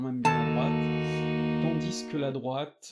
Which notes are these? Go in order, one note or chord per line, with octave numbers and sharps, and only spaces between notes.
D#2 A#3 D#4 F#4 A4 A5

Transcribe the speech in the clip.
même bien à droite, tandis que la droite